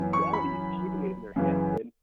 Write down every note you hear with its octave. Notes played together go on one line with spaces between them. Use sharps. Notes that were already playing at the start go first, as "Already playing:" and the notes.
Already playing: F#2 E3
C#6
B5
F#2 C#3 E3